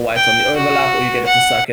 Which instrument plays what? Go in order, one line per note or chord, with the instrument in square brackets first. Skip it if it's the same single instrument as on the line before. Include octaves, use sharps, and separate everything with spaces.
[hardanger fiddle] G5
F#4
F#5